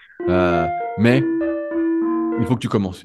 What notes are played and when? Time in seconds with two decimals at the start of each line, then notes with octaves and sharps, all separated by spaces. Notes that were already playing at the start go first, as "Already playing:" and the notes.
0.20 F4
0.51 F5
0.80 A#4
1.10 E4
1.41 D5
1.71 E4
2.02 A#3
2.32 A#4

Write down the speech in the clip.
Euh, mais il faut que tu commences.